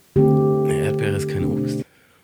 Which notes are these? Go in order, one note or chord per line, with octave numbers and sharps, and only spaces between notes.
D3 A3 C4 G4
B2 A3 C4 D4
D4